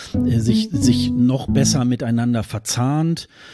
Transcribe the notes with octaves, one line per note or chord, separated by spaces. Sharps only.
F#1 F#2 C#3 B3
A3
C#4
F#1 F#2 C#3 B3
A1 A2